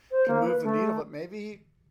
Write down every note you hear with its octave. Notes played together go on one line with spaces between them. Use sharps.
C5
A#3
B4
A3